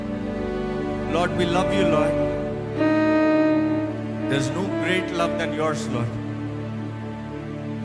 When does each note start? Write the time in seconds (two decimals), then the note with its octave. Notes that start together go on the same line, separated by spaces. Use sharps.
0.38 F#4
1.33 D4
2.77 D#4
4.20 D#4
4.67 E4
5.15 D4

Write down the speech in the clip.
Lord, we love you, Lord. There's no great love than yours, Lord.